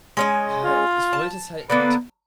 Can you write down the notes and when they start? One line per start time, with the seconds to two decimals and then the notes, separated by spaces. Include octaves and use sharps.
0.17 G#3 C#4 D#5
0.64 F4
1.13 A5
1.70 D3 A#3 B3 B4